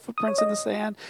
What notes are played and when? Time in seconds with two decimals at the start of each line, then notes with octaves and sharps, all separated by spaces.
0.18 D#6
0.28 C#5
0.38 D#5